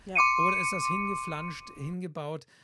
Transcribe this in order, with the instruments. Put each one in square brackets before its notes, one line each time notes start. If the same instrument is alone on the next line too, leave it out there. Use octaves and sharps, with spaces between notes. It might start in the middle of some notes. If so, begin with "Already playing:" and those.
[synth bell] C6 D6 C#7 D#7